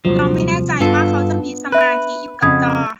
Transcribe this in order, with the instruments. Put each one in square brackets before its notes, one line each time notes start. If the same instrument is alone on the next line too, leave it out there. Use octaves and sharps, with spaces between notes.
[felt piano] D#1 F#3 C5 [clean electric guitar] C2 F3
[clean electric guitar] G2 F4 A4 [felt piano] B3 D4
[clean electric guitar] B4 [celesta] E5 F#6
[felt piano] F2 F#5 B5 [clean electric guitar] C#3 [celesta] D#6 G#6